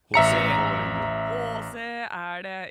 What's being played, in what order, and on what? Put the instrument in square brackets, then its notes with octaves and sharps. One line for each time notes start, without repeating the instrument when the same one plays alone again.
[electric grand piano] A1 E5 A#5 C#7